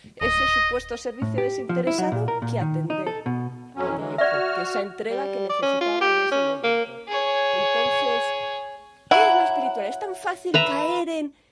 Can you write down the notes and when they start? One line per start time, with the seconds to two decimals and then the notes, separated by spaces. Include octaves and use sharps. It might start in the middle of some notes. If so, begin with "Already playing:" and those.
0.21 D1 D#5
1.22 A2
1.38 G4
1.69 F3
1.87 E4
1.98 F#3
2.12 A#2
2.28 A#4
2.42 A#2
2.61 D#3
2.90 D#4
3.07 A4
3.26 B2
3.76 F2 F#3 C#4
3.98 E3 F#3 G#3
4.18 F#4 D5 E5 F6
5.10 G3
5.50 D5
5.63 C#4
5.81 F4
6.01 G4
6.32 C#4
6.64 A#3
7.08 G#4 C#5
9.11 F#3 E4 F#5
10.54 B4 E5 A#5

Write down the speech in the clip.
ese supuesto servicio desinteresado que atender a mi hijo, que esa entrega que necesitaba en ese momento? Entonces, ¿qué es la espiritualidad? Es tan fácil caer en